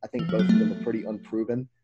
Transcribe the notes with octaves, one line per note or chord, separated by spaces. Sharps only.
E3
F3
F#3
A3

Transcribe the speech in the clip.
I think both of them are pretty unproven.